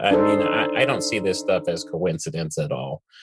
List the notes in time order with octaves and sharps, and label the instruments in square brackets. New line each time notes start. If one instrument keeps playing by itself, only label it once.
[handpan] D4 D#4 A4 C5